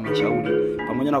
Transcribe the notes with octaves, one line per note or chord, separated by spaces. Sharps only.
D#3 D4 D#4 F#4 G#4 B4
A3 D#4 C#5 F5
E4 F4 G#4 B4 C5
A#3 D4 G#5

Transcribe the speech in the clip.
mashauri. Pamoja na